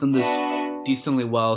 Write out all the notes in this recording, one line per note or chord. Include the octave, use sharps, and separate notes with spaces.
B3 D4 F#4 B4 E5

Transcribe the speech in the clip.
done this decently well